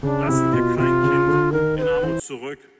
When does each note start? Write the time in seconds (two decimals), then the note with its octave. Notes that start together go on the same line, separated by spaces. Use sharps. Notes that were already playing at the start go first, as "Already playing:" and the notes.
0.03 C#3 D4
0.27 C3 E4
0.52 B2 F4
0.78 C3 F4
1.03 C#3
1.27 D3
1.53 D#3 A#4
1.77 C5
1.82 B4
2.03 E3 C5